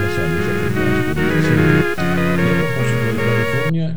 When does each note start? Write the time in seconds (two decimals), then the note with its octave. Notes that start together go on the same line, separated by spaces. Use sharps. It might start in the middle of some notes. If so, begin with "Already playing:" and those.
Already playing: F4 G#4
0.37 G#2 F#3
0.76 D#4 F#4
1.16 D#2 D#3 F#3 F#4 A#4
1.30 G#4 B4
1.44 G#4 B4
1.57 F4 G#4
1.97 F2 C#3 F3 D#5 F#5
2.17 B4 D#5
2.38 A#4 C#5
2.78 A#2 G#3
3.18 A#4 C#5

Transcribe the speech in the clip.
las áreas afectadas por el incendio. Y a propósito de California,